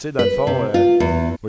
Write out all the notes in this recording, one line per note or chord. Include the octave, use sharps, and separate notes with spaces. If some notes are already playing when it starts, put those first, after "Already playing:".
B4
C3
F4
E2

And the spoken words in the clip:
sais, dans le fond, euh, vous